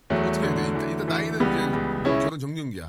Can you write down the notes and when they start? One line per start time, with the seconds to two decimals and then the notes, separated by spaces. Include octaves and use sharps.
0.10 E2 F#3 A3
0.42 D3
0.75 E3
1.08 E3
1.40 C#2 G3 B3
1.73 C#2
2.05 C#3 C#4 E4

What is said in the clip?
어떻게 해야 돼? 일단, 일단 나이는 이제 뭐 결혼 적령기야.